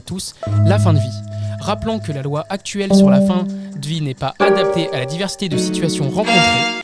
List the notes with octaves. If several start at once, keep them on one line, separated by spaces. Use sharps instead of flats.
G#2 E5
G3
G4 A#4 C#5 D5
F#3 A3 D#4
A#3 F5